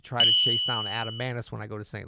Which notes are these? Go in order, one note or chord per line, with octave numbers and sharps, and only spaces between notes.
F#7 G7